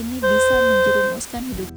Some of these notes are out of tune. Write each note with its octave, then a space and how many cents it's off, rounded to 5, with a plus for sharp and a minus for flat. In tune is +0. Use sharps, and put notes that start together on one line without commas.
C5 -15